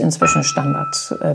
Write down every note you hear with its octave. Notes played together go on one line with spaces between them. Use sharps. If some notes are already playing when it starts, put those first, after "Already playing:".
E6 D#7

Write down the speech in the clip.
inzwischen Standard äh,